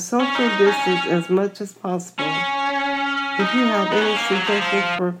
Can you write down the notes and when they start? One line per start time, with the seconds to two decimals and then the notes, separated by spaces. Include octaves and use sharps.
0.20 C#4
0.35 D#4
0.66 C#4
2.19 C#4
3.40 D#4
3.92 B3
4.01 C#4
4.16 A#3
4.32 F#3
4.47 F3
4.62 F3